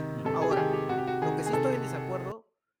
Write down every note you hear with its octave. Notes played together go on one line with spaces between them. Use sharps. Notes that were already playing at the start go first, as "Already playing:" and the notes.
Already playing: C3 D#3
C3 A4
G#4
G4
D#3 G#4
G4
C3 F#4
G4
F#4
D#3 G#4
G#4
C3 A4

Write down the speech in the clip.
Ahora, lo que sí estoy en desacuerdo